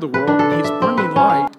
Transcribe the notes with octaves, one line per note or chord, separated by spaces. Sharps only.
B4
D4
A4
D5
E5
C4
B4
C#4
F5